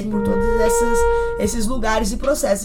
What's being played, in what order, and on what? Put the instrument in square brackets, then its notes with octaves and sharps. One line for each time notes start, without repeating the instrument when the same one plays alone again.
[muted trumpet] A#4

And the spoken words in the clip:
E por todos essas, esses lugares e processos.